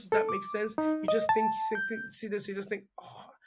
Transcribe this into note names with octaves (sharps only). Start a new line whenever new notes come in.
A4
D6
D#4
D#5
A5
G6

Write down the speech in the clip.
Does That makes sense. You just think, you think, see this, you just think, oh,